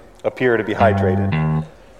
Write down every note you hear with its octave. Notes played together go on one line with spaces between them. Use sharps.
G2
D#2